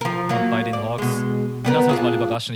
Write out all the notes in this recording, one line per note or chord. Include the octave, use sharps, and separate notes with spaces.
F3 A#4
F#3 A#3
D5
B2 G#3
G3 B3 A#4
D4 F4 G#4